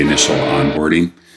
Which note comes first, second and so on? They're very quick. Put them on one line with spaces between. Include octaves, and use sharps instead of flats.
D#4 C#5 A4 D#5 D4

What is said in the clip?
initial onboarding.